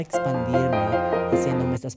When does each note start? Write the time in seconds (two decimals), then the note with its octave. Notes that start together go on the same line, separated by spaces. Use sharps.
0.13 F3 C5 F5
0.34 F2
0.53 F3 C5 F5
0.73 F2 D#5 G5
0.87 G5
0.92 F3 C5 F5
1.12 F2 A#4 D#5
1.32 F3 C4 F4
1.51 F2